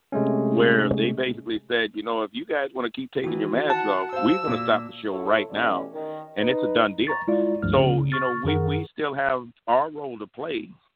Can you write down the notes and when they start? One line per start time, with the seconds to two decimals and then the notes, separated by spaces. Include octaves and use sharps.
0.12 C3 G#3 A3 C#4
3.24 D#3 E3 F#4
3.70 F#5 A5
4.13 C5 F5 E6
4.47 A#2
5.11 E4 F4 A4 C#5
5.50 B2 E3 A3 C#4 G4 D5
5.93 D#3
6.39 D#4 B4
7.07 A#5 C#6 A6
7.28 G#3 E4 F4 D5
7.62 C#2 G2 F3 A3 F6
7.77 C#3
8.12 C#6 F6 A6
8.44 F#2 D#3 G#4 A#4 F#5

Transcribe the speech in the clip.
where they basically said, you know, if you guys want to keep taking your masks off, we're going to stop the show right now, and it's a done deal. So you know, we we still have our role to play,